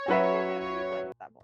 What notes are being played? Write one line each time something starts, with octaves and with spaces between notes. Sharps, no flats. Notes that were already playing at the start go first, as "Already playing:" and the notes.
Already playing: C#5
F#3 C#4 F#4 B4 E5